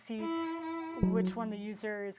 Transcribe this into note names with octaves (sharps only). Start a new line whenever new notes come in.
E4
E4
F#3